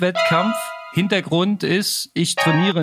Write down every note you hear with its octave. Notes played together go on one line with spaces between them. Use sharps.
E5 F5 B5 D#6 F6
C#5 D#5 G5 G#5 A#5 C#6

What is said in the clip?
Wettkampf. Hintergrund ist, ich trainiere